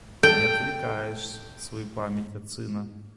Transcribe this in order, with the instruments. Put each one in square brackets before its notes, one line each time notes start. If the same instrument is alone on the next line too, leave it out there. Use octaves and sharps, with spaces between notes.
[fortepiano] A4 [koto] G5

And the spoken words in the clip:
Ты не отвлекаешь свою память от Сына,